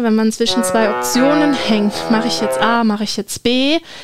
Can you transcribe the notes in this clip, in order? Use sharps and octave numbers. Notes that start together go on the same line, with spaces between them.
F#3
B2
E3
A#1
E2
C3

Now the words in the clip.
Wenn man zwischen zwei Optionen hängt, mache ich jetzt A, mache ich jetzt B